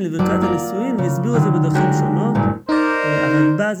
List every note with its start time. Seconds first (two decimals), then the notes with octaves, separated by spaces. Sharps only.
0.19 F#1 F#3 D5
0.41 A#3 F4 A#4 D5
0.98 C#3
1.33 D3 D#3 F#3
1.75 G#3 C#4 D4 F#4 G4 A#4
2.35 F#1 G2 A#2
2.69 D#4 A#4 C5 D5